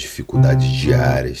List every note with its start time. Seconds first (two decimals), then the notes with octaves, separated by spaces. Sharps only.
0.34 C3
0.83 B2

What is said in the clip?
dificuldades diárias,